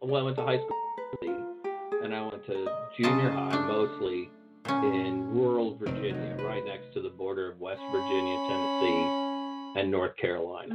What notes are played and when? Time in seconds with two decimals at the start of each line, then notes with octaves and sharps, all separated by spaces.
0.09 D5
0.37 A4
0.71 A#5
0.97 B4
1.27 F4
1.64 G4
1.92 G#4
2.55 A#4
2.66 D#5
3.03 C#3 F#3 F4 D#5 A5
3.50 A3 D4
4.65 A#2 C#4
5.86 F1 D#3 C4
6.10 F#3 D#4
6.39 B4
7.78 C#4 B5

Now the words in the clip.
Well, I went to high school, and I went to junior high mostly in rural Virginia, right next to the border of West Virginia, Tennessee, and North Carolina.